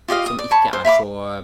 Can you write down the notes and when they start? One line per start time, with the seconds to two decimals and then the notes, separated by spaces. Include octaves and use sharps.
0.08 F4 G4 D#5 F5
0.26 D#6
0.39 D5
0.51 C#5 A5 B5
0.73 C5
0.85 E5 F5 B5 D6